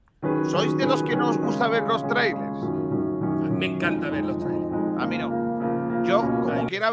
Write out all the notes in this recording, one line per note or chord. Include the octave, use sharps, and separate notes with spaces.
D#3 F#3 C#4 G#4 B4
D#3 F#3 C#4 G#4 B4
D#3 F#3 C#4 G#4 B4
D#3 F#3 C#4 G#4 B4
C#3 G#3 C#4 G#4
C#3 G#3 C#4 G#4
C#3 G#3 C#4 G#4
C#3 G#3 C#4 G#4
F#2 D#3 F#3 C#4
F#2 D#3 F#3 C#4
F#2 D#3 F#3 C#4
F#2 D#3 F#3 C#4
F2 F3 G#3 D#4
F2 F3 G#3 D#4
F2 F3 G#3 D#4
F2 F3 G#3 D#4
C#3 F3 A#3
C#3 F3 A#3
C#3 F3 A#3
C#3 F3 A#3
C#2 B2 A#3 C#4
B2 A#3 C#4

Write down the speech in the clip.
¿Sois de los que no os gusta ver los trailers? A mí me encanta ver los trailers. A mí no. Yo, como Ay, quiera no.